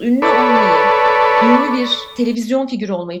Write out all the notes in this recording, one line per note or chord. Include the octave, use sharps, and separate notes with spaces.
A4 B4 C#5 D5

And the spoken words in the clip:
Ünlü olmayı, ünlü bir televizyon figürü olmayı.